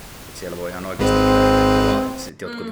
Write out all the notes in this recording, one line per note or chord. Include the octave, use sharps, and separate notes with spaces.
G#1 G#3 C4 B4